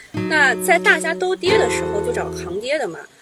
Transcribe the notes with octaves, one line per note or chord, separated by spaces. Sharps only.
F#3 D#4
E2 F#4 G#4 A4 C5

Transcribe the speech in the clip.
那在大家都跌的时候，就找扛跌的嘛。